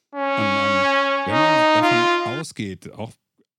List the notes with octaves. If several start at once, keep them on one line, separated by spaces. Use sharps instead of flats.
C#4
D#4
F4